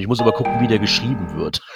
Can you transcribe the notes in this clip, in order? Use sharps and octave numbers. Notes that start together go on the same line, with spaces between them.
A#4 D#5 G#5
D#1 G5 D7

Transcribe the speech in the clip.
Ich muss aber gucken, wie der geschrieben wird.